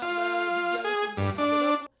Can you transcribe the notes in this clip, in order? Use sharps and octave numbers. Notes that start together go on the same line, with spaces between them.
F4
G#4
G2
D4